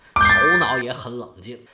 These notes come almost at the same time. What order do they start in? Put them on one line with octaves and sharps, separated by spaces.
D6 G6 C7 A6